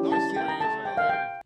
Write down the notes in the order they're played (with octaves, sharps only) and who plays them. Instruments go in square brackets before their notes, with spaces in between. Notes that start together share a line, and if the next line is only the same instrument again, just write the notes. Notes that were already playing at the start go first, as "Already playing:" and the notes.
Already playing: [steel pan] C#4 E4 G4
A5
G5
A#5
A5
G5
F5
G5